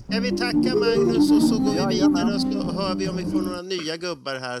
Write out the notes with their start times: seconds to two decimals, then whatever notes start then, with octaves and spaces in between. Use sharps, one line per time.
0.09 G3 C4
0.30 G2 F4
0.52 D3 F3 A#3 D4
0.62 F4
0.73 G2 G#4
0.84 A#4
0.94 D3 F3 A#3 G4
1.04 F4
1.16 G2 D4
1.26 D4
1.36 D3 F3 A#3 D#4
1.47 C4
1.58 G2 C4
1.78 D3 F3 A#3
1.99 G2 D4
2.11 C4
2.21 F3 G#3 A#3
2.32 C4
2.43 G2
2.64 F3 G#3
2.85 G2
3.05 F3 G#3
3.26 G2 D#4